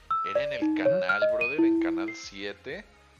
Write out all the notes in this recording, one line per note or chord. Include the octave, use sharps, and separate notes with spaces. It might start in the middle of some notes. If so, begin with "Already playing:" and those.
E6
D5
D#4
C#5
F6
D#5
D#7
E4
C7